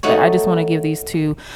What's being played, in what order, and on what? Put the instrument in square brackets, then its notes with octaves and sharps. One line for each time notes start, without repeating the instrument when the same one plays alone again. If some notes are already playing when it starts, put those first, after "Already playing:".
[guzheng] A3 D#4 F#4 C#5